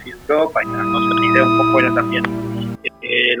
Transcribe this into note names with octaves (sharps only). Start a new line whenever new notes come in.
A#2 G3 E4 D#6